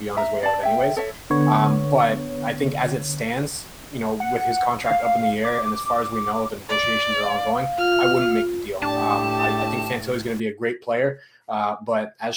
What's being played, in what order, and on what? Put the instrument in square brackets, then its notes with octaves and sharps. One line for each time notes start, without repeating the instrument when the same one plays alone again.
[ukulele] E5 A#5
D5 A5
E5 G5
A4 C#5 E5
[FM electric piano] D3 B3 C#5
[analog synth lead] F#5
F5
D6
[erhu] D5
[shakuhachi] F5
[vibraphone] F4 [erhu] F6
[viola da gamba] A2 [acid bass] D4 [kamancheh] G4 [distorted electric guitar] A5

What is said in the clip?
be on his way out anyways. Um, but I think as it stands, you know, with his contract up in the air, and as far as we know, the negotiations are ongoing. I wouldn't make the deal. Um, I, I, think Fantilli is going to be a great player, uh, but as